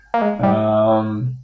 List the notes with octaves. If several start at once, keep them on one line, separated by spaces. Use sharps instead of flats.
A#3
G#3
G3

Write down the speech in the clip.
э,